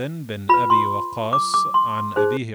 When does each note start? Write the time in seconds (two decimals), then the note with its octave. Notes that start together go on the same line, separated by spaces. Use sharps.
0.49 F4 B4 B5
0.70 C6
1.33 D6
1.54 D6
1.74 C6
2.16 D#4 G#4 C5